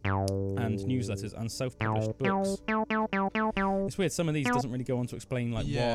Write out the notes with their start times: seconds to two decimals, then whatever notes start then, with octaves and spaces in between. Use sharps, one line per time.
0.05 G2
1.81 A2
2.24 G3
2.68 A3
2.90 A3
3.13 G3
3.35 A3
3.57 G3
4.45 B3